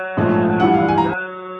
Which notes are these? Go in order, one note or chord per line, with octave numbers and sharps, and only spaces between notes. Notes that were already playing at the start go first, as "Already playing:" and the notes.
A#1 G#2 F3 A3
G2 E3 G3 F#5
F5
G#5
A#5